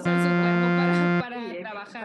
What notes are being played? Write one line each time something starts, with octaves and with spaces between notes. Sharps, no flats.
F3